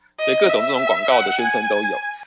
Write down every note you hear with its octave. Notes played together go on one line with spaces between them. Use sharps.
D#5
E5
F#5
G#5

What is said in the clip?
所以各种这种广告的宣称都有。